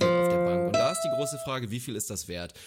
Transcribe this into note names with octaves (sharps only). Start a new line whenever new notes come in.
F3
E5